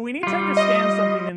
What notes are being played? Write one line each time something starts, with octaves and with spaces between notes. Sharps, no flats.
G3 F4
D#5